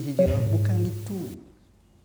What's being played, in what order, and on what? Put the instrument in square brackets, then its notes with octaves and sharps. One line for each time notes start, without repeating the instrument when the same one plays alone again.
[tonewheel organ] F#3
E2
G#2
A#2
G#2